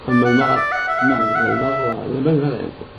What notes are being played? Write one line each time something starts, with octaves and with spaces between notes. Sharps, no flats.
D5
F#5
E5
D5
F#5
E5
F#5
E5
E5
F#5
E5